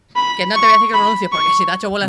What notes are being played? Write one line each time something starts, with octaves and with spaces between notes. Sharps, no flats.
B5
C#6
B5
C#6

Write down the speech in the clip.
que no te voy a decir que lo pronuncies porque si te ha hecho bolas